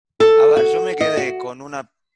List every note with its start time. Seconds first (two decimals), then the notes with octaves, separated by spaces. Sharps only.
0.20 A4
0.57 F#4
1.01 D#5
1.17 F#4